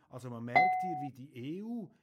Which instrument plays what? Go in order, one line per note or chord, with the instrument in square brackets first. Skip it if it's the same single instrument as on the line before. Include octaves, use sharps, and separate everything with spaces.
[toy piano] F#5